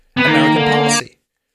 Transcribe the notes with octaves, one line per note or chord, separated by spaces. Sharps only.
B3
D#3 A#3
D3